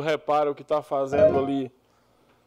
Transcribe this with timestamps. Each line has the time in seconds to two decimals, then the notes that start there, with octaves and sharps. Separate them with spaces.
1.13 F5
1.18 D#5
1.23 C5
1.29 F4
1.34 F5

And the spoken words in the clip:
reparo que está fazendo ali